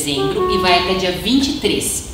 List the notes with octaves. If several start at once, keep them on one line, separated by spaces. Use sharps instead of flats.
G4
F#4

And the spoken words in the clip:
vai até dia 23.